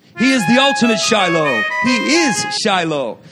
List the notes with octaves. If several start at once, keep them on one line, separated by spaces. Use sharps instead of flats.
F4
G#5
E5
D#6
C#5
D#5
B5
C5
G#5
G#4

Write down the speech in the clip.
He is the ultimate Shiloh. He is Shiloh.